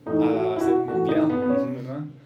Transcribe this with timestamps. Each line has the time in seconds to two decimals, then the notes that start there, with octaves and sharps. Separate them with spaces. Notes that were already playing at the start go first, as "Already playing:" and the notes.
0.06 A2 E3 D#4
0.33 F#4
0.56 E4
0.61 F#4
0.88 A2 F#4
0.92 E3
1.09 D#4
1.30 B3
1.42 B3
1.49 C#4